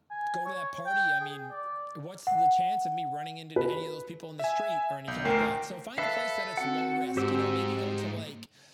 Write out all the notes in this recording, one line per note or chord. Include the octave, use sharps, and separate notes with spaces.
G#5
C#5
G5
G#4
D5
F#5
B4
E5 G#5
B1 G6
A1 D2 A#4 G5 C7
A4 B4 E5 F5
C4 F#4 F#5
G#2 G4 C5 E6